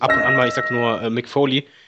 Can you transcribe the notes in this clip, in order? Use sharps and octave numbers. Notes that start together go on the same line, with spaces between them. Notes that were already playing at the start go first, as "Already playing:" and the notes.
D#5 E6 A#6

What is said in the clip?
ab und an mal, ich sag nur äh, Mick Foley,